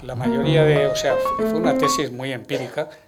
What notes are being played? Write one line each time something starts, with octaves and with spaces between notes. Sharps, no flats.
A#3
D2
D#5
C5
C#6
A3
C4
C#6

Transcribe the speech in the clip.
La mayoría de, o sea, fue una tesis muy empírica